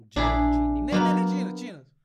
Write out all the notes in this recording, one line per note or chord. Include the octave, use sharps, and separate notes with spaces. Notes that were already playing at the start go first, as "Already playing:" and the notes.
A#1 D4 E4 G#4
F#3 A#3 B3